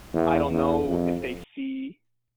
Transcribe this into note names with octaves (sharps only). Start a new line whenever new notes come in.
E2
E2
F2